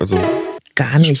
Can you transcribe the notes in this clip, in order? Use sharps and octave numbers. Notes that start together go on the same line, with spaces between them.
E4 F#4 G#4 D#5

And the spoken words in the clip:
Also, Gar nicht.